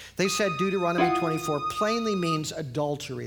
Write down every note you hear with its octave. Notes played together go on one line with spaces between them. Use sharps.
D#6
E4 F4 F#5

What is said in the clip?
They said Deuteronomy 24 plainly means adultery.